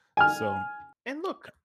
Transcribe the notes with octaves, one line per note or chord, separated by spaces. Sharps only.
G#5 F6